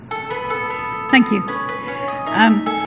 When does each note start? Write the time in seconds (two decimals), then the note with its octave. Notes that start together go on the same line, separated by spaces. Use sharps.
0.11 A4
0.30 B3 B4
0.50 A4
0.70 B3
1.09 B3
1.48 C#4 B4
1.69 B4
1.88 C#4 C#5
2.08 D#5
2.26 D#4 E5
2.66 A4 G#5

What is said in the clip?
Thank you. Um,